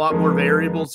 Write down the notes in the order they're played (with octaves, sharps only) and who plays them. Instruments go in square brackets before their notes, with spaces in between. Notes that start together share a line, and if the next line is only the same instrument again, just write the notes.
[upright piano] F2 F3 G#3 D#4 [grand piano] A#4
[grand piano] B4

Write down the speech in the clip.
lot more variables